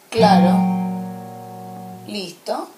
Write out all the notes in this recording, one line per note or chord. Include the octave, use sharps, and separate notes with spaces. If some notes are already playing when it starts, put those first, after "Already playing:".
A#2 F#3 G5